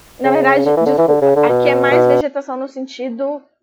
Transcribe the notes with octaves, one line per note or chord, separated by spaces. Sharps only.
C#3
D3
E3
D3
E3
D3
C#3
D3
B2
B2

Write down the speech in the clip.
na verdade, desculpa, aqui é mais vegetação no sentido